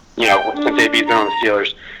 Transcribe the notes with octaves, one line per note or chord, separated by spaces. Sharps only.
G5
D4
A#5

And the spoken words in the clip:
you know, since AB's been on the Steelers.